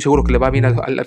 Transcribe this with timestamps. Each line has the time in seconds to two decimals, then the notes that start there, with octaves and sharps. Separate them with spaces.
0.14 A#1
0.42 E1
0.55 A#2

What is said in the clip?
seguro que le va bien al,